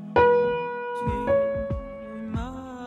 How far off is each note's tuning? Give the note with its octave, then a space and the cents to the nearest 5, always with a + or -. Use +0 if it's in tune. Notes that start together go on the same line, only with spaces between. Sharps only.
B4 -35
C#5 +5